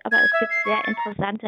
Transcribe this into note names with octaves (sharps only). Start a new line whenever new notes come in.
G#6
E5
C7
C#6
A6
A#5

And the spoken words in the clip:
aber es gibt sehr interessante